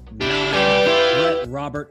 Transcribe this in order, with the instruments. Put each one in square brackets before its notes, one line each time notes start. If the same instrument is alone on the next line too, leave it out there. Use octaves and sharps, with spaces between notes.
[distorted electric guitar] D4 E4 [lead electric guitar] G4
[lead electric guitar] G3 D5 [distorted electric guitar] F4 G#5 [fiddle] G4 [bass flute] B4
[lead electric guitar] E4 [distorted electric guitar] F4